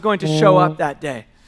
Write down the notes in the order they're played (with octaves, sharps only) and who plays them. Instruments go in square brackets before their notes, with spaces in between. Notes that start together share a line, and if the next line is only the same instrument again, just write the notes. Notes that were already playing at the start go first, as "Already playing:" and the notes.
[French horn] D#3